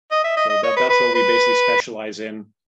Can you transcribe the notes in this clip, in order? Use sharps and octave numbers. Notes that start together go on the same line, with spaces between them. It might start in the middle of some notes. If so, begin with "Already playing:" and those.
D#5
E5
D#5
D#5
C#5
B4
B4
B4